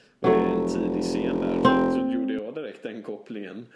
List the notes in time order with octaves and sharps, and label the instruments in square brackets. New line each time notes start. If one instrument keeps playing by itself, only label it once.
[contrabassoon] F1 [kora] F#3 A3
[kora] C4